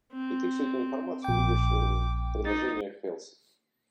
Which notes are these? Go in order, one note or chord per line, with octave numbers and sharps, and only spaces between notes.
C4
A#1 G5 D6
D#4 A6